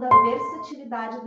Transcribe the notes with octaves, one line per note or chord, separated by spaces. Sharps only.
C6